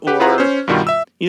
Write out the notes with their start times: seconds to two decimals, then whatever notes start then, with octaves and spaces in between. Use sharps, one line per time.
0.07 G4 B4 F#5
0.20 E4 F4 G#4 B4 F#5 A#5
0.38 C#4 C5
0.68 G2 B2 D#3 G3 F4 F#4
0.87 E5 E6